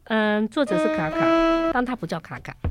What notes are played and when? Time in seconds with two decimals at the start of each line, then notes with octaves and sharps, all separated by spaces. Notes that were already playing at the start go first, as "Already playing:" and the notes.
0.68 D#4
1.16 E4